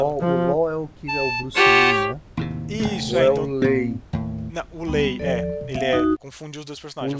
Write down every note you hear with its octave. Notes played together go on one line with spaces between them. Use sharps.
F3
A5
F4 G4 C#5 F#5 A5
D#2 A2 C3
E1 D#2 C#3 A3
A#2 C4
D#2 A2
D2 G3 G#3 B3
D#2 F3 A4 D5
C3
B3 E5 F5
D#2 D#4 F#4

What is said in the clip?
Law, o Law é o que é o Bruce Lee, né? Isso, Ou é. é então... o Lei. Não, o Lei, é. Ele é. Confundiu os dois personagens.